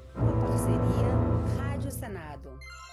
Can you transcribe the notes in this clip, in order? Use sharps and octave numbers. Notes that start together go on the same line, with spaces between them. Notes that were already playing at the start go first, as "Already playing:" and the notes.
A#1 E2 A2